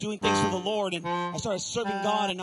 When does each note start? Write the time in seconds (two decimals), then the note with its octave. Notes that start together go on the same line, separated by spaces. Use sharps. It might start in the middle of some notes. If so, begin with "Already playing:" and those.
0.23 G2
1.04 F3
1.84 G3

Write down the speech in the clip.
doing things for the Lord and I started serving God and